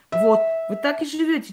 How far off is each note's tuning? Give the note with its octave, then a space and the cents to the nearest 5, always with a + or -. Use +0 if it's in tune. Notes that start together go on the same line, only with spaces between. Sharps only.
E5 -15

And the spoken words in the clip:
Вот. Вы так и живете.